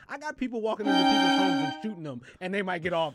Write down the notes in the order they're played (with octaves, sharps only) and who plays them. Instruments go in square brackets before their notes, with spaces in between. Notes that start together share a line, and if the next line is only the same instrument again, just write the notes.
[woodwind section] C#4 [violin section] D#4 G5 G6